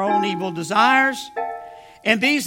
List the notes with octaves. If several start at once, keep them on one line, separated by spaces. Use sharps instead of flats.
D4 E4 F#4 G#5 E6
G#5
A#4 D#5 F5 G5 A5
F#5